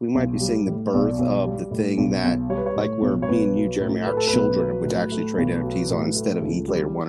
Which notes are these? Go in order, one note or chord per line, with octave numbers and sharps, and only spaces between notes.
B1
G3
A2
B1 D5
B1
G3
A2
B1
B1
G3 C#5
B4
C#5
A2
B1
C#5
B1 B4
F#3
A2
A3 B4
A4
B4
B1
F#3
A2
A3
B1
F#3
A2
A3
C#2
G3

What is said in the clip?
we might be seeing the birth of the thing that like where me and you, Jeremy, our children would actually trade NFTs on instead of ETH Layer One